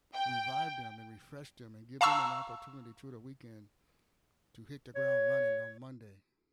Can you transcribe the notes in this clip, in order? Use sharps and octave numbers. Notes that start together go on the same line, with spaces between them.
G5
F5 A5 A#5 C#6 E6
C#5